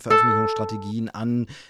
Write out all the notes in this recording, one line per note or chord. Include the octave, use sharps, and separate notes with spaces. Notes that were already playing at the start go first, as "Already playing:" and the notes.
A4